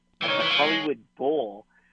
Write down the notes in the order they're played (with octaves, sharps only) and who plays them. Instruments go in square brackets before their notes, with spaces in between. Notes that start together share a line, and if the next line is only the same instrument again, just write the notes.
[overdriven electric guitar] E3
[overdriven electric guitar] D#3 [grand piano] C#5
[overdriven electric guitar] E3
F3
G#3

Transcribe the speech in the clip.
at the Hollywood Bowl.